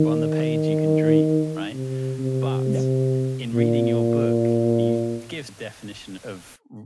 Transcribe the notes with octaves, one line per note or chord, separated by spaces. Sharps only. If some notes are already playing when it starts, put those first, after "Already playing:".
Already playing: D#3
C3
C3
A#2